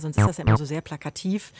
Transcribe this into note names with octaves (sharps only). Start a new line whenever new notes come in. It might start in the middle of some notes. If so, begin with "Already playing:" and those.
G#2
A2